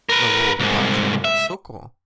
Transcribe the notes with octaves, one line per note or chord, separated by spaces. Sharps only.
A#4 B4
C2 G#2
E5